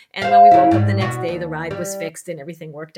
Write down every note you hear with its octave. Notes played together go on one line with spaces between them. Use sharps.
C5 F5
C#3 E4
G#2 G3
B2 F#4
D#2
G3